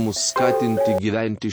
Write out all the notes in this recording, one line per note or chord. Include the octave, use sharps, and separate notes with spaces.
E5
F#4 G4 C5 G5
A4
C#5 G#5